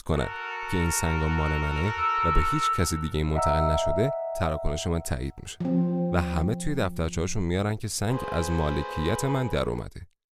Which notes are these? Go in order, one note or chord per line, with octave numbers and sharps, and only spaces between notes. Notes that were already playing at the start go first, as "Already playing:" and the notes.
F#4 A4 A#4
E6
D#5 E5 F#5 A#5 E6
F3 C4
G#4 B4 C5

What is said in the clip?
کنن که این سنگا مال منه و به هیچ کسی دیگه منتقل نشده، تراکنش من تایید میشه. و همه توی دفترچه‌هاشون میارن که سنگ از مالکیت من در اومده